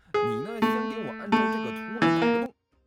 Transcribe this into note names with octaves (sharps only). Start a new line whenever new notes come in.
G#4
A3
A3
E3
A#3